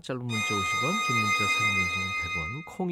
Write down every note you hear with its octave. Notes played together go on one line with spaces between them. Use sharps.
D#6 C7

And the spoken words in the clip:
짧은 문자 50원, 긴 문자 사진 전송은 100원. 콩